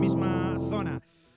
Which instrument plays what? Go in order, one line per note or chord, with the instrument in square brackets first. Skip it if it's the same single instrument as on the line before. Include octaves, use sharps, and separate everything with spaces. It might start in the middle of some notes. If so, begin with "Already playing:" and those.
Already playing: [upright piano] F1 F2 E3 G3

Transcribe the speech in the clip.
misma zona.